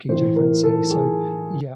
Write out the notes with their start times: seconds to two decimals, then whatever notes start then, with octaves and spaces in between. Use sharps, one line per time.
0.09 A2 E3 C5
0.36 A#4
0.64 A4
0.90 G#4